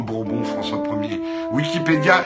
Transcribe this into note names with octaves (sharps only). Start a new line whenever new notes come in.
A2 A3 C4 D4
E4
G3 C4 C5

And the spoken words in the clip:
Bourbon, François Ier? Wikipédia,